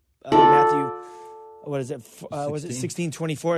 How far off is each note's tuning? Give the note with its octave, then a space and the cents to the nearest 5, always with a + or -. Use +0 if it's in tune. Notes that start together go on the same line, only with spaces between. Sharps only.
F4 +40 A4 +0 D5 +0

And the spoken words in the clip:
uh, Matthew, what is it? Uh, was it sixteen twenty four?